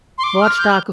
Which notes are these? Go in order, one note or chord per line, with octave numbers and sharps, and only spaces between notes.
C6
D6
F6
G6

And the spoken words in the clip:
Wortstarke